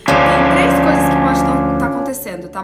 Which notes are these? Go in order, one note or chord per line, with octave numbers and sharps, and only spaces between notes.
D2 F3 C#4 D4 F4